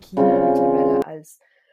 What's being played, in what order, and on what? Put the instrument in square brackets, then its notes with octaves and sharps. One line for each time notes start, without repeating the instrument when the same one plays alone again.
[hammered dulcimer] C#3 G3 C4 F4